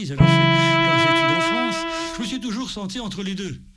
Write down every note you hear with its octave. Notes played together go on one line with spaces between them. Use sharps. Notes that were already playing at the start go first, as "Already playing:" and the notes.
C#3 E3 F#3 E4